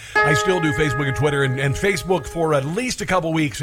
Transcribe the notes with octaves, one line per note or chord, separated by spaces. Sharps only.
G#4 D#5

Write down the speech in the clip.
I still do Facebook and Twitter, and, and Facebook for at least a couple weeks